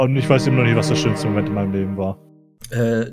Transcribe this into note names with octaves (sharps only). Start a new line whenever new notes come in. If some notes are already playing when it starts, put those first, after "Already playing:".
D#3 G3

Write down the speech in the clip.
und ich weiß immer noch nicht, was der schönste Moment in meinem Leben war. Äh,